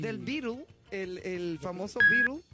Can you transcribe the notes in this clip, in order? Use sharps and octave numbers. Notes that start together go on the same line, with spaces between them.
G#6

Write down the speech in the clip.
del Beetle, el, el famoso Sí, Beetle.